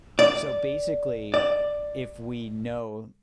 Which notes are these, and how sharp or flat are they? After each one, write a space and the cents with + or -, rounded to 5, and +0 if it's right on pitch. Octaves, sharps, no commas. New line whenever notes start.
D5 -10
D5 +5